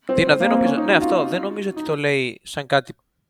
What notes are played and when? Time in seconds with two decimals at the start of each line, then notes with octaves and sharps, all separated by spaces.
0.09 C4
0.27 C4
0.40 A#3
0.52 C4
0.64 C#4
0.77 D#4
0.89 F#4
1.01 F4
1.76 D#4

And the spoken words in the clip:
Δίνα, δεν νομίζω, ναι, αυτό δεν νομίζω ότι το λέει σαν κάτι